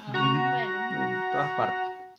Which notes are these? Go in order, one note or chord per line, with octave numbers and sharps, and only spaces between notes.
F#4 A#5